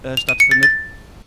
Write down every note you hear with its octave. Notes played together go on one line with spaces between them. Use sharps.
F7
D#7
C#7
A6
A6